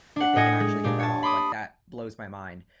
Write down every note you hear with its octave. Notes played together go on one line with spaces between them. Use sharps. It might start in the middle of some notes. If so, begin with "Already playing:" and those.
D4 F#5
A2 D#5 G5 G#5 A#6 C#7
G#3
A#2 D4 G4
C#5 A5
B5 C6 D6 D#6